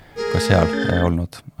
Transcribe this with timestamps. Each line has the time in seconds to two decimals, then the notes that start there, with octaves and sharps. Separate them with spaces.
0.16 A3 G#4 A#4
0.73 C#4 G6 A6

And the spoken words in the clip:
ka seal eh, olnud